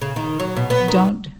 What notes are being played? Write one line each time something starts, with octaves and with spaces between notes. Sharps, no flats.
C#3
D#3
F#3
B2
B3
D#3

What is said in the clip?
Don't